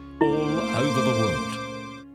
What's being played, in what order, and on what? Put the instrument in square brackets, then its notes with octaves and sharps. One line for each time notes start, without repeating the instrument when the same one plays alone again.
[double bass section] A#2 A3 A#3 [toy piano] E4 [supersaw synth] C5 D6